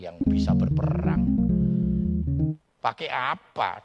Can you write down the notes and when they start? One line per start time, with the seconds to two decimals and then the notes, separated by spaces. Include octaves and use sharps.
0.21 C#4
0.26 D#2 G#3 C4
0.48 C#3 F#3 A#3
0.71 D#2 D#3
0.82 D#3
0.93 D#2 F3
1.04 D#3 F#3
1.15 C2 F#3 A#3
1.27 G#3 C4
1.38 C2 F#3 A#3
1.49 F3 G#3
1.60 C3
1.83 C2
2.05 D#2
2.27 C#3
2.39 D#3